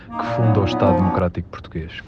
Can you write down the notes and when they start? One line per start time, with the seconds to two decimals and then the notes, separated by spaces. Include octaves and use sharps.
0.08 A#3 D#4
0.23 A#2
0.38 F#3 B3 D#4
0.53 A#2
0.69 F#3 B3 D#4
0.83 F3
0.98 A#3 C#4 F#4